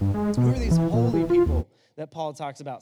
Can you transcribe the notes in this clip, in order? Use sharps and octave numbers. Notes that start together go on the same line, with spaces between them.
G2
G#3
B2
B1
E3
A#2
E3
F4
D#2